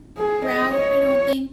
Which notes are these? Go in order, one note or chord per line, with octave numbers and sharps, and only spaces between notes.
G#4
D#5
C#5